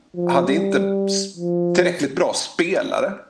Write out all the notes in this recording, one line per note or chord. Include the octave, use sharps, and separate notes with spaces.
F3
G3
F3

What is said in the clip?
hade inte tillräckligt bra spelare